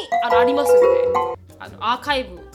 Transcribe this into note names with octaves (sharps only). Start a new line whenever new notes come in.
F5 F#5
B4 F5 A5 B5
B4 G#5
F4 G4 A#4 C5
F#5 G5 A5 C6